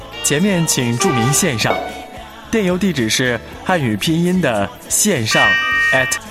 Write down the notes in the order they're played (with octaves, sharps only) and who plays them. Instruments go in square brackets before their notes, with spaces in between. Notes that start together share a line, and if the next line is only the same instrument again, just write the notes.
[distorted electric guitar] A#4
[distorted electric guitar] A#2 F#4 [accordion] G4 [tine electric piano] D6
[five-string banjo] F#5
[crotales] D6 G6 A#6 D7 E7 F#7
D#6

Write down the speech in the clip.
前面请注明线上。电邮地址是汉语拼音的线上 at